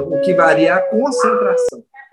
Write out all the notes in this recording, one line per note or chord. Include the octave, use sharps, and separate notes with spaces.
C#5
B4